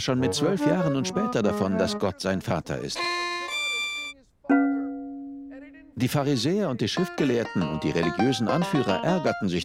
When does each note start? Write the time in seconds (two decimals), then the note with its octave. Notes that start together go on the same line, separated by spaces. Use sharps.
0.16 F#2
0.34 D3
0.59 D4
0.77 C#5
0.97 F#3
1.12 B3
1.41 G#3
1.69 A3
1.86 G#3
2.95 F4
3.49 D6
4.50 C#4 B4 F5
6.97 F4
7.18 D4
7.45 A#4
7.61 D#3
8.03 F4
8.19 G5
8.49 C5
8.62 G3
8.75 F#4
8.89 A#3
9.08 D#4
9.26 F5